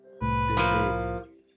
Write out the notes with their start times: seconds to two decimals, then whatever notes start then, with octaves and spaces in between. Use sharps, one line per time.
0.21 C2 A2 B4
0.57 F3 A#3